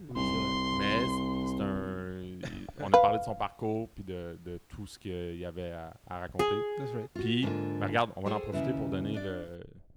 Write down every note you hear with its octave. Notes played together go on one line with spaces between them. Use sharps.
C2 C6
B4 F5
G#4
F4 F#4
G#2 D3 A#3 B3 D4 F4
G#4 A4 C5 C#5 G5
D#2 C#3 A3 E4 B4
D4 D5